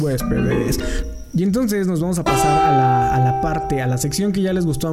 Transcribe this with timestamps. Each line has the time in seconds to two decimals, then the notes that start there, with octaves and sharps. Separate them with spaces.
0.20 F#3 G3 A#3
0.36 B3 F#4 G#4
0.50 C4 C#4 E4 F4 G4 B4
0.81 A#4 D#5
2.26 E4 G4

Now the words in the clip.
huéspedes. Y entonces nos vamos a pasar a la, a la parte, a la sección que ya les gustó a